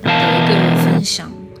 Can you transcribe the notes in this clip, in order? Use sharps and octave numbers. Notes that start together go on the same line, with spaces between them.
B2 E3 A#4 F5 A5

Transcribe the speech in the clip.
的一个分享。